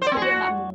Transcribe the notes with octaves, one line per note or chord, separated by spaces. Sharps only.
C5
D5
C4
G#4
F#4